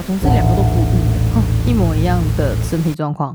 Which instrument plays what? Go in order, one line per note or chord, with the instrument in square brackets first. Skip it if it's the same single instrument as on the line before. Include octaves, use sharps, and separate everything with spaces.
[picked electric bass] D#1 A1 D3